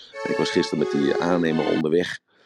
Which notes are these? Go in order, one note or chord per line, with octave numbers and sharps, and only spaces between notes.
A4 C#5 A5 C#7
F#4 G#4
D#4 F#5 A5 C6